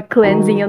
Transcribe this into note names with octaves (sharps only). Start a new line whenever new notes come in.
D#3 F#3